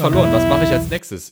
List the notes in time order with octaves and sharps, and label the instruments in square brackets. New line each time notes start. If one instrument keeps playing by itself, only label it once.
[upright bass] B1 E2 [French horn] E4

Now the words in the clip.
verloren. Was mache ich als nächstes?